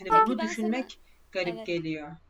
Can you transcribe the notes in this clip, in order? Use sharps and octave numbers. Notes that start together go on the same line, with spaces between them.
A4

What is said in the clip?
Hani Peki bunu düşünmek garip Evet. geliyor.